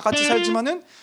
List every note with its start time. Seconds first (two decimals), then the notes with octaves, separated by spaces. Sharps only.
0.13 D4
0.32 F4